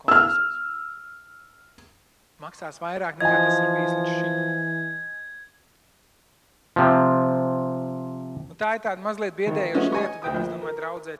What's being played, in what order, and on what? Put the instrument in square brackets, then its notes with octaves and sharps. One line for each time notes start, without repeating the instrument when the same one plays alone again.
[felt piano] E6 F6
[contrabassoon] E3 [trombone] F3 [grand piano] D#5 G#5 [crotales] G#6
[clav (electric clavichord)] C3 F3
[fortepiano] G#1 A#4
F3 G#3 A3 B3 C#4 F#4
D#5 G#5 C#6
D2 G5 D#6
A#1
A#4